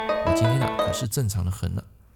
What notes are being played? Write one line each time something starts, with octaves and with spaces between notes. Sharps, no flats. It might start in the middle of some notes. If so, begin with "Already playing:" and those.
Already playing: A3
D#5
E4
B4
A3
D#5